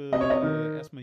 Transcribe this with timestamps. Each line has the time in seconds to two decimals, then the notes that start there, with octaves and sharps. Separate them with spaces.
0.12 C3 D#5
0.21 C#5
0.30 D#5
0.43 D#3